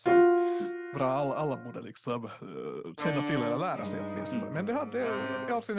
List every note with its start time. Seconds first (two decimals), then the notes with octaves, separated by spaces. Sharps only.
0.06 F4 F#4
2.98 D3 D4
3.73 G2 G#3 D#4
4.52 G#2
5.02 C3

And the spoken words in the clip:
som bra, alla, alla borde liksom, uh, känna till eller lära sig åtminstone. Mm. Men det, det, i all sin